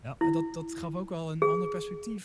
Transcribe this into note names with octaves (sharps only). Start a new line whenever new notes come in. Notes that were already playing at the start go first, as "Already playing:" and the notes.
E4
G#4